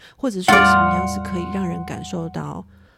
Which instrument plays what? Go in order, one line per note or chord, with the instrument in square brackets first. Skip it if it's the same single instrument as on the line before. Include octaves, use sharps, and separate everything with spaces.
[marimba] E2 A2 G3 [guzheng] F4 D5 [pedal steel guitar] F#5 C6 F6